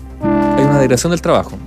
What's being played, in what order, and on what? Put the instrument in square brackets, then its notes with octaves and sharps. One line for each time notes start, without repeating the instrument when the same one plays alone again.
[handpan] C3 G#3 E4 [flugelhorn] D4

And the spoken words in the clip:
hay una degradación del trabajo.